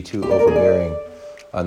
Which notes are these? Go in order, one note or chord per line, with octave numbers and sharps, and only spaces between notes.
G4
D5
A#4
G#4
D5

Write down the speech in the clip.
too overbearing on